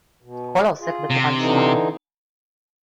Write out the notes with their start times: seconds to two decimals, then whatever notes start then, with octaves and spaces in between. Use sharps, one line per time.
0.22 B2
0.79 F4 G#4
1.10 C3
1.36 D3 E3 D#4